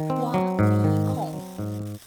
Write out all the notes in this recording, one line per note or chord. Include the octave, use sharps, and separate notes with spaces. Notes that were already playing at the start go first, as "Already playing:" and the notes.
Already playing: D#3
C4
F#3
G#2
D#3
C4
F#3
G#2